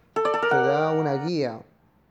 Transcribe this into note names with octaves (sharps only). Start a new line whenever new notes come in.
A4
D5
A4
A#4
F#5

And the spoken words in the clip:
te da una guía